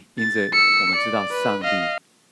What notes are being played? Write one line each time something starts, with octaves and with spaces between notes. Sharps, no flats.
A6
E6 C#7
D5
B4
D#5 F5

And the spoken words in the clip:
因着我们知道上帝